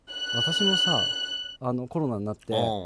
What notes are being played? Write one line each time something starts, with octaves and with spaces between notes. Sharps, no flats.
F#6